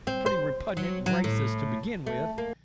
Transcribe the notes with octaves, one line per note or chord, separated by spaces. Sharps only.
C4
C5
F#3
F#3
A2
A3
A#3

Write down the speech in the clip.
pretty repugnant and racist to begin with.